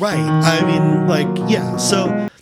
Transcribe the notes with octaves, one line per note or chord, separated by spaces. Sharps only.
D#3
D#3
D#3
F#3
D#3
F#3
F4
A#3
B2
B2
B2
F4
G#3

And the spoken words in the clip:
right. I mean, like, yeah. So